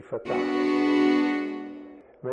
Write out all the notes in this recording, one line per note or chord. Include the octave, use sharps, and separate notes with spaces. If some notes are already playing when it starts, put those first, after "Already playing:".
G#3 B3 D4 F#4